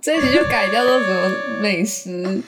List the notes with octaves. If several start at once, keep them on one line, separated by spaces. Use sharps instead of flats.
C#5 D5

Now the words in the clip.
这一集就改叫做什么美食？